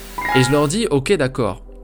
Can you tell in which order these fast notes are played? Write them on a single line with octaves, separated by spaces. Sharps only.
B5 C7 A#6 G#5 F6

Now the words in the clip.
Et je leur dis, ok, d'accord,